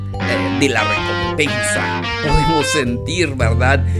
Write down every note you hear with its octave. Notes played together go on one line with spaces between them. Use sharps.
F#2
D#4
F3
G#3
F2
A#3
A4
C5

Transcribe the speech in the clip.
eh, de la recompensa podemos sentir, ¿verdad?